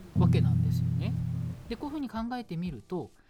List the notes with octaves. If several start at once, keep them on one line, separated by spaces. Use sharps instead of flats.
F#2 B2 E3